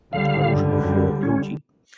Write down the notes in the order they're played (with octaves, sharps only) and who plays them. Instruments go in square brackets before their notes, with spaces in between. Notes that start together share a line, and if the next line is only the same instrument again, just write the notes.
[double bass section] C#2 D3 G3 [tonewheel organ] F5
[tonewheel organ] G2
F#2
C#4